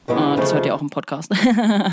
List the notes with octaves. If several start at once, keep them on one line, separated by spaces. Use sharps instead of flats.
C#3 E3 G#3 B3 E4
D#2 C#3 F3 A3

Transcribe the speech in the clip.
Äh, das hört ihr auch im Podcast.